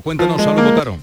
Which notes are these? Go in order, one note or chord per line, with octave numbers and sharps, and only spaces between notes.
F3
G#3
A#3